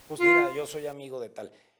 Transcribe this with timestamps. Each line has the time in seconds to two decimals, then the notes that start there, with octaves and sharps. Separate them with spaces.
0.18 F4